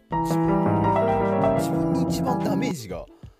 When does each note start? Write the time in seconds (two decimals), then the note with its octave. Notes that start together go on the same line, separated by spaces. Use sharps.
0.12 E3 A#5
0.30 E3
0.48 G3
0.66 G#2
0.84 G3 A#5
0.96 E5
1.02 A#3
1.08 G5
1.20 G3
1.32 C#5
1.38 C#3
1.43 E5
1.56 E3 F5
1.73 E3
1.91 F2
2.09 E3
2.27 G3 G#5
2.45 C#3